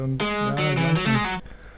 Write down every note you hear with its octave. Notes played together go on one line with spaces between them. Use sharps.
G#3
F#3
E3
F#3
A3
G#3
F#3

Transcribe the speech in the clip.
Und ja, ich weiß nicht.